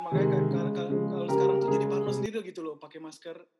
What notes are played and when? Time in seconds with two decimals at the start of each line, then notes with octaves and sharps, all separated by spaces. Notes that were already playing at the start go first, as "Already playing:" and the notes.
Already playing: G#5
0.12 C3 D#3 G#3
0.51 C#3 G#3
0.90 C#3 F3 G#3
1.28 C#3 G3 G4 A#4
1.62 A#4
1.67 C#3 G#3 G#4
2.07 C3 G3